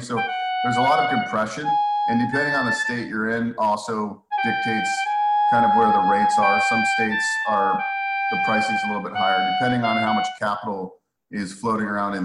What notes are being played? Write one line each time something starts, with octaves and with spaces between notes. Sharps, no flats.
G5
F#5
G#5
A5
G#5
G5
G5
G#5
G#5
G5
A5
G#5
G5
F#5
F5
F#5